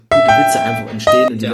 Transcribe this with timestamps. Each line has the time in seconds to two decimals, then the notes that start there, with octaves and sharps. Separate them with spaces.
0.12 E5
0.28 G5
1.07 D#5